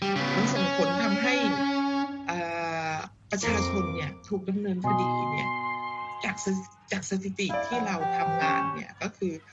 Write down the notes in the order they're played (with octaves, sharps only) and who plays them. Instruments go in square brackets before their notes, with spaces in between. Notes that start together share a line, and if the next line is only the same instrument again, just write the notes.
[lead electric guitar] G3
C#3 B3
C#4
[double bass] F2 [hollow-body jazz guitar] A#3 A#4 [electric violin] D6
[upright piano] B2 [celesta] G#5 D#6 [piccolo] C6
[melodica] E4 [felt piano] D5 F5
[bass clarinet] F3 [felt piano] F#5
[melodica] G4
[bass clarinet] C#4 [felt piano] G6 E7